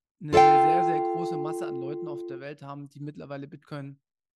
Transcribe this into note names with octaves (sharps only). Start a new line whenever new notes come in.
F4 A4 D5 F5 G5